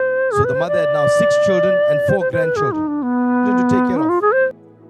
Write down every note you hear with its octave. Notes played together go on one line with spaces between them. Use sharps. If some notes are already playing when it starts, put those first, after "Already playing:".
Already playing: C5
G#4
B4
C5
D5
C5
C5
C5
B4
G#4
D#4
D4
B3
D#4
F4
G#4
C5